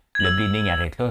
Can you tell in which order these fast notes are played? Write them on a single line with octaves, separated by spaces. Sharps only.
G#6 F#7 E6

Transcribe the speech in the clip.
Le bleeding arrête là.